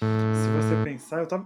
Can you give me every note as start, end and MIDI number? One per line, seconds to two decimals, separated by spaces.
0.02 0.84 45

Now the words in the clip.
se você pensar, eu tava,